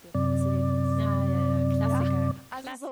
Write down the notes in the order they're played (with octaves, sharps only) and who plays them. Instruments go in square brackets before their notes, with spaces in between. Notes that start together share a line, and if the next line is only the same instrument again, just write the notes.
[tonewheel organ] F#2 C3 D5